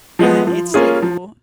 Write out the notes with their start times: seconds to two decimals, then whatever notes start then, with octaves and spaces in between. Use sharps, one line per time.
0.19 F3 G#3 B3
0.47 F3
0.74 A#3 C#4 F4 G#4
1.02 F3